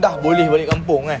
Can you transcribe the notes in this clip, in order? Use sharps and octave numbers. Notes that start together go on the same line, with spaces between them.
F5
C#5
A#4
F5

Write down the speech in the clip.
dah boleh balik kampung kan.